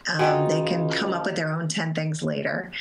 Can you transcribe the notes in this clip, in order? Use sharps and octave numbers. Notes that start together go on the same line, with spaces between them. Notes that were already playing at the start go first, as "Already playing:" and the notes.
C#2 D#4 F4 F#4 G5 G#5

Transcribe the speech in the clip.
Um, they can come up with their own 10 things later.